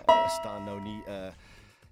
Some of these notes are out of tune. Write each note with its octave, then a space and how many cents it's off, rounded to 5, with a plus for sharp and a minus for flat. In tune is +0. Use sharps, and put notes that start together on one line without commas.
E5 +0 A#5 +40